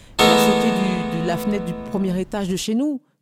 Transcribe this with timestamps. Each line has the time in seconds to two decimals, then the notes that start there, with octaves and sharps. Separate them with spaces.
0.19 E3 G#3 A3 B3 A4 A#4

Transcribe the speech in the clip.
elle a sauté du, de la fenêtre du premier étage de chez nous.